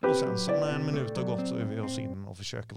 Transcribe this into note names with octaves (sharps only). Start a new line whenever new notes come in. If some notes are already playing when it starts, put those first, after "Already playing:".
C4 G4 B4
F#3
E4 B4 D5
C3
A3
F#3
C4
A2
C4